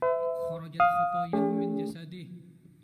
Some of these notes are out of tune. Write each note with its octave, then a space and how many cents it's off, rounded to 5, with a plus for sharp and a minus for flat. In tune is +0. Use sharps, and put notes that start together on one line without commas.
B4 +45 E5 +0
F5 +10 D#6 +0
A3 -10 C#4 +45 G4 +45